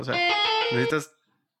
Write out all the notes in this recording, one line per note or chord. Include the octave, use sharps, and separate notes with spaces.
F4
G#4
A4
A#4